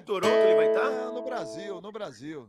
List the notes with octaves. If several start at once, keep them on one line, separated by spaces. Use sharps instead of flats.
A3 E4 D#5